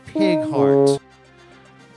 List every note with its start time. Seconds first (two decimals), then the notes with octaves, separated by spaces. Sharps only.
0.15 D#4
0.55 C#3